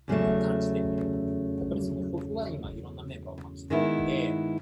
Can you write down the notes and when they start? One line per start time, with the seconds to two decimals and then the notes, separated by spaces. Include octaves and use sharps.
0.08 E2 C#3 F#3 A3
3.70 D#3 G#3 B3 E4